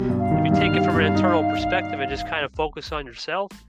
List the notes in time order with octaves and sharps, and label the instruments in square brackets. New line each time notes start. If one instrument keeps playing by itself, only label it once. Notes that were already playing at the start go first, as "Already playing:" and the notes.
Already playing: [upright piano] B2 G3
G2
[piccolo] F5
[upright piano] D#3
[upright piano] G2 [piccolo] F5
[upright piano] G3
[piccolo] F5
[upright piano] G2
D#4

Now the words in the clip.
if you take it from an internal perspective and just kind of focus on yourself